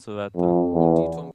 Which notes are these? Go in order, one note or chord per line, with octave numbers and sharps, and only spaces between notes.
F2
E2